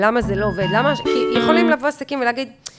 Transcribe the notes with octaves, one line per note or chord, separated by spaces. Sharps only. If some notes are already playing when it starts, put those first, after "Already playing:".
B1 C3 A3
G#6
D#3 G#3 A#5
D4 F#4 A4
A#3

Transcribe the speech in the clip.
למה זה לא עובד? למה... כי יכולים לבוא עסקים ולהגיד,